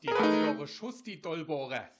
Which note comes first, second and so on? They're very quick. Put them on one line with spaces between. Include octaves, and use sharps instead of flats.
A#4 G#4 B4 A3 D#4